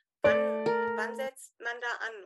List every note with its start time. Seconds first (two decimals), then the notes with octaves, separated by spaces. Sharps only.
0.24 A3 D5
0.66 A#4